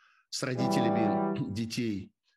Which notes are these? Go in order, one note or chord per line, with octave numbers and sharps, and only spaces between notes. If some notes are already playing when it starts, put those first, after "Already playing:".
E3 F#3 G3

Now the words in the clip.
с родителями детей